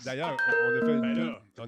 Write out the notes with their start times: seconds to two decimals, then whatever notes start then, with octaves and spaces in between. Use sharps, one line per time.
0.24 A#5
0.39 G6
0.52 A#4
0.82 A#3